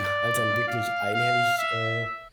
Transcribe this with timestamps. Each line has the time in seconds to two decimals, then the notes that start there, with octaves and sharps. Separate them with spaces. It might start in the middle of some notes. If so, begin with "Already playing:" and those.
Already playing: D5
0.68 F5
1.14 F5
1.58 E5